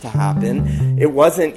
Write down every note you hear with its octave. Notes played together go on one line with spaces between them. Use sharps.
D3
G3
D2
C3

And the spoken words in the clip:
to happen, it wasn't